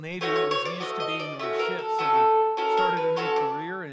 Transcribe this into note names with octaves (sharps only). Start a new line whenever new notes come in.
A3 C#4 F#4 C#5
C#5
C#5
D5
A3 C#4 F#4 D#5
D#5
D5
A3 C#4 F#4 E5
A#4
A4
A3 C#4 F#4 A4
C#4 F#4 A4 A#4
A#4
B4
C#4 F#4 A4 C#5
D5